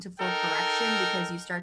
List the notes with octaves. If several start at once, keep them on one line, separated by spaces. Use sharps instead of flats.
D#4 A4 A#4 G5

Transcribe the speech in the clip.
to full correction because you start